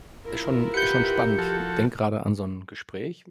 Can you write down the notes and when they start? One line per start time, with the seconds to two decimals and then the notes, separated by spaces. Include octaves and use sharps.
0.25 E4 F4 A#4
0.74 G4 B4 F#5 G6 C#7
1.38 F3 F#4 A4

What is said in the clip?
Schon, schon spannend. Ich denke gerade an so ein Gespräch.